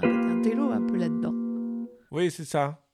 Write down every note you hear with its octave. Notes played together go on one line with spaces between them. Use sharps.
A#3 F4 G4 B4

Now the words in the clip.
un côté intello un peu là-dedans. Oui, c'est ça.